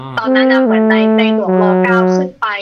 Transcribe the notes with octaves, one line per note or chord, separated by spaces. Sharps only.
C4
A3
F#3
F#3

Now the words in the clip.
ตอนนั้นน่ะเหมือนในในหลวงรอเก้าขึ้นไป